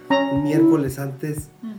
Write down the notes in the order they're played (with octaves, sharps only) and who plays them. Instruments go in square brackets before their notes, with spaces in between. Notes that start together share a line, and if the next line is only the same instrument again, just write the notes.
[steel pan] C#4 A#5
[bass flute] E4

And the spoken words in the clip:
un miércoles antes